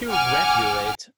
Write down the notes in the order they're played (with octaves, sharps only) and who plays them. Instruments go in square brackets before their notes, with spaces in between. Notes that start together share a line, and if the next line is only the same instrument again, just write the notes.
[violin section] F#5 G#5 D6 F6